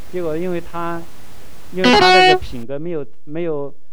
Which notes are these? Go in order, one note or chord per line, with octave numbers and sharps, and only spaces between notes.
B3
G#4
F#4